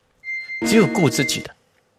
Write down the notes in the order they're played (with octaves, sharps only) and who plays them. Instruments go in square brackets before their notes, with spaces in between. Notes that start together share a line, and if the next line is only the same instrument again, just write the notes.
[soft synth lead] C7
[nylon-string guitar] A#3 D#4 F#4 [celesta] E4